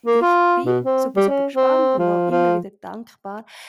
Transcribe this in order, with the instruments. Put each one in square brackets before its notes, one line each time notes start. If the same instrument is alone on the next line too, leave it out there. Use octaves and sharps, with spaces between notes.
[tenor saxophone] A#3
F4
B2
C4
G3
C#4
C4
F3
F3